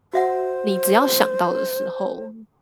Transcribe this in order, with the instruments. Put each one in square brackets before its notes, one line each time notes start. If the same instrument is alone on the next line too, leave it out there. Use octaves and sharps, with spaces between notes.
[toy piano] F#4 E5 F#5 [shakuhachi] C5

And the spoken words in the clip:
你只要想到的时候，